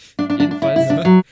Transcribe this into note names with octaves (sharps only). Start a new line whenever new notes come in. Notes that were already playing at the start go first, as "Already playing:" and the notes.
D4
D4
D4
D4
E4
E4
D4
F#3